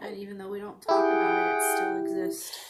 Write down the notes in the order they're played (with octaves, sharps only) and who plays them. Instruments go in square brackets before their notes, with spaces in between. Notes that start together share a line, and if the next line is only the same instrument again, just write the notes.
[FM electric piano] E4 G4 [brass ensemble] G#4 F#5 G5